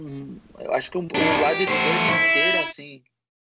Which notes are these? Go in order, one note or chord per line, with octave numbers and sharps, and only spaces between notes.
F2 D4
G4
A3 C5
E4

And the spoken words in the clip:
um- eu acho que um, um lado esquerdo inteiro, assim,